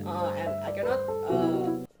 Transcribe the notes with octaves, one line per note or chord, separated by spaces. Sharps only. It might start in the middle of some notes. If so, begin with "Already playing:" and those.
Already playing: G2 D3 A3
C5
E5
D5
B4
C5
A4
C3 F#3 B3 E4 F#4
E4
F#4
E4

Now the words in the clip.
Uh, and I cannot uh,